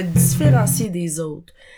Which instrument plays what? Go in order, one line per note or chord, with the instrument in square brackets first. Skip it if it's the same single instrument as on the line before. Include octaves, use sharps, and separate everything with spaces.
[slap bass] C3 F3
C3 F3